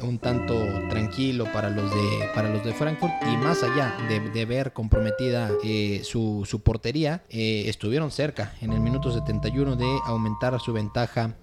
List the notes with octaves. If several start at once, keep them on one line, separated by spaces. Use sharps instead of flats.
F2 F#3 D4 F4 B5 E6
E4
D4
C5
D#5
D4
B3
G5
D3
G4
F4
G3
D3
C5
G#4
A#1 D3 E5 C6
A#5 C6 D6